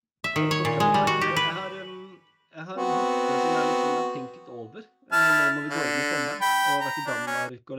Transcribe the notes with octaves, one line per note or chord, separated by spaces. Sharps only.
E5
D#3
C#5
A#2
G#3
G3
F#4
G4
B4
B3 C4 F#4
E4 A5 F6
D3
G5 B5
A#5
D4
C#4